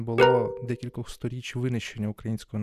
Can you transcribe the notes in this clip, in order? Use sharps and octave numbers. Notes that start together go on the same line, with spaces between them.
G4 A#4 B4 A#5